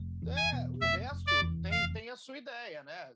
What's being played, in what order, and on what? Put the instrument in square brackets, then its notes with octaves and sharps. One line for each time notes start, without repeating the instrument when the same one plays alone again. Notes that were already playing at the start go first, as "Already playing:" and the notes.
Already playing: [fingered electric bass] F1
E2
[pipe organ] G#5
[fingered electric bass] B2
[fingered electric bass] F1 [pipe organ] E5
[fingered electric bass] F1
[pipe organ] D5
[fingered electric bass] E2
[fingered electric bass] F1 [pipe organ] F5